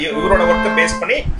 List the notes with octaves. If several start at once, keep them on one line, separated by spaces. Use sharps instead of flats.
A3 C5